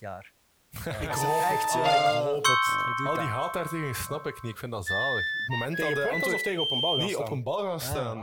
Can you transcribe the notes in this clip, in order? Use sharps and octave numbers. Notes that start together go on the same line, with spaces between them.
D#4 A5
F5
C6 C#6 E6 G6 C#7 G7
A6
A#5
G#6
B6
G7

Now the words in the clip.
jaar. Ik hoop echt, het. Oh, ja. ik hoop het. Al die dat. haat daartegen snap ik niet. Ik vind dat zalig. Het moment Tegen dat de Puertos Anto- of tegen op een bal gaan Nee, staan? op een bal gaan staan.